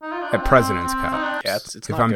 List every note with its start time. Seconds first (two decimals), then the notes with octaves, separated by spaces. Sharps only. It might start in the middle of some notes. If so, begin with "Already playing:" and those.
0.02 D#4
0.12 F4
0.22 D4
0.32 C4
0.43 C4
0.83 C4
1.13 D#4
1.23 D4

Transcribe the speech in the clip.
at President's Cup. Yeah, it's, it's if I'm good.